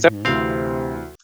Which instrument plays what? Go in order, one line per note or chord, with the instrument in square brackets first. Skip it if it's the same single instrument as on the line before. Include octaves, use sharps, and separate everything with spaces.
[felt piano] D2 E3 [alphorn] C3 [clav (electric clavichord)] C4 F5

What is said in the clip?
Mhm.